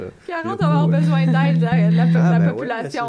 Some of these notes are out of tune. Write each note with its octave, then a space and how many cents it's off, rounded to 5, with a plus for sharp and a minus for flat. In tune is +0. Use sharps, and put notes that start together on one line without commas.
E3 -10
E3 +25